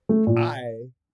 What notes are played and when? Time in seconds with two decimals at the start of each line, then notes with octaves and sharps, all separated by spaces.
0.09 A3
0.27 A#2